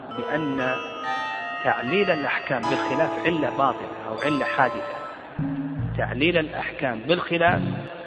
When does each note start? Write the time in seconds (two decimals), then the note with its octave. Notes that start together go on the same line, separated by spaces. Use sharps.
0.11 A#3 B4 E6
0.58 D#6 F6 E7
1.04 G5 A5 A#6
1.35 F5
1.87 C#6 F6 B6
2.63 A2 D4 E4 G#5 B5 D#6
4.18 D5 C6 E6
5.38 D#3 C4 C#4
5.79 A1 A#2
7.48 A2 C#3 F#3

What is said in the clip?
بأن تعليل الأحكام بالخلاف علة باطلة أو علة حادثة. تعليل الأحكام بالخلاف